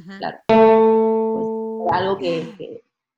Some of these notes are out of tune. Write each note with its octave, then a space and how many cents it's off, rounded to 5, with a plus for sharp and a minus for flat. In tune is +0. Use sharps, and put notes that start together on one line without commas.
A3 +15